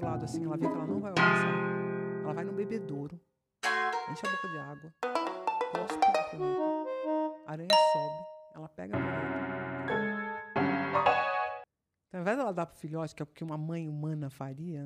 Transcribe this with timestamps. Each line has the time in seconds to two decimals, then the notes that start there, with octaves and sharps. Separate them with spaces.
0.02 F1 A#1 F#5
0.34 E3
0.61 C4 D4 D#4 G#4 D#5 B5
0.87 G#2 D3 G3 G#3 G4
1.16 C3 F3 G#3
3.63 A3 F#4 G#5 C6
3.93 A#4
4.25 C#5
5.03 B3
5.15 E4
5.27 F#3
5.47 A5
5.61 B4
5.75 A3
5.90 D#3
6.02 G5
6.14 D#5
6.39 F#4
6.58 D#4
6.86 C5
7.05 D#4
7.70 D#5 A#5
8.93 C2 F#2
9.88 G#3 A4 G#6
10.56 G1 G2 F#3 C#4
10.93 D5 A#5 B5 C#6 D#6
11.06 B4 C#5 D#5 F#5 G#5 E7